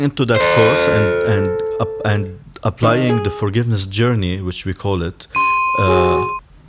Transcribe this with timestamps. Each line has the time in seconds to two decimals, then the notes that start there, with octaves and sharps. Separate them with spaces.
0.36 A4 C5
2.83 D#3 D4
3.09 G#4
5.35 C6 D#7
5.88 F#4 G#4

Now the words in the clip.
into that course and and and applying the forgiveness journey, which we call it. Uh,